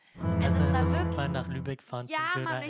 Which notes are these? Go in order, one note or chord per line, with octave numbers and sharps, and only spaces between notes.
F2 G#2 E3 F3